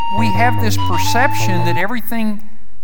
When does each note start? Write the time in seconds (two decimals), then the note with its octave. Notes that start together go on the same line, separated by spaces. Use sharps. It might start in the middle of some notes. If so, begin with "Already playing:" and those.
Already playing: A#5
0.18 G#2
0.35 G#2
0.58 G2
0.78 F#2 B5
0.92 A#5
1.05 G2 A5
1.23 G#2
1.40 A2
1.58 A#2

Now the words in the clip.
we have this perception that everything,